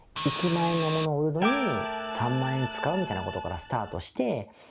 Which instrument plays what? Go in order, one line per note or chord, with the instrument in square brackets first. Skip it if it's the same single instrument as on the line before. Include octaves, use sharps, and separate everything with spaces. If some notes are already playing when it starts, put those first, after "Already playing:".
[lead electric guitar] D3 D#3
[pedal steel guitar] A3 A#4 E5 [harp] G5 [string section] A5 F#6 [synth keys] D6 G#6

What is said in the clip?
1万円のものを売るのに3万円使うみたいなことからスタートして、